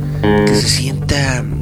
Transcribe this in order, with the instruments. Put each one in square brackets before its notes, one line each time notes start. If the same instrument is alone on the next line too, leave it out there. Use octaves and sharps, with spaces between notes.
[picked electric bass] G#2